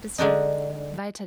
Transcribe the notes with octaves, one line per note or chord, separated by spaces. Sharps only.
D3 G#3 D4 D#4